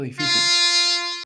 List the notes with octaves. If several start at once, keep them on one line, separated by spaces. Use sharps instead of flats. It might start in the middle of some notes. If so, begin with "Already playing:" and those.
F4